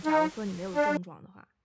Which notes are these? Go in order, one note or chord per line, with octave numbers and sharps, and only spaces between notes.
D#4
D4